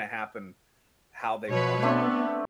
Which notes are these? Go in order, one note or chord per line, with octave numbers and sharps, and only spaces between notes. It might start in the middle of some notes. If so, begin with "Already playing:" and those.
B2 F3 B4 C#5
A3 B3 C4 D4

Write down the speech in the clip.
to happen how they want it,